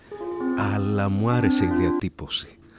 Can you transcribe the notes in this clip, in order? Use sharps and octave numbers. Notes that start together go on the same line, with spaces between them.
G#4
F4
G#4
C4
D4
C4
D4
F4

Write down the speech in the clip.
Αλλά μου άρεσε η διατύπωση.